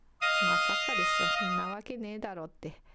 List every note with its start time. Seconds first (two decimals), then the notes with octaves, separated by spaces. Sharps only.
0.21 D#5 F5 D#6